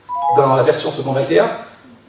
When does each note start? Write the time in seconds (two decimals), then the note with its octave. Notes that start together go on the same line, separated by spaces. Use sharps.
0.09 B5
0.15 F5
0.22 G#5
0.29 B4
0.35 E6